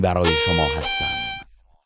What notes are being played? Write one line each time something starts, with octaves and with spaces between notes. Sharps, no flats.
A#4
G5